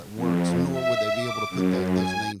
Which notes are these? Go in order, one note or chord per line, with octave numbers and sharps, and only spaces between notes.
F2
E5
D6
F#2
G#5